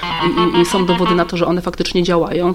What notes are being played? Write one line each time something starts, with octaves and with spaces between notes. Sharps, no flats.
F3
E3
D#3
A3
A#3
B3
A#3
A3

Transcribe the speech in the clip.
i, i są dowody na to, że one faktycznie działają.